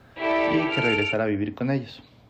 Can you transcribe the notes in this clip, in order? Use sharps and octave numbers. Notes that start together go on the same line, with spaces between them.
E4 G4 A4 D5
A4 F6 D7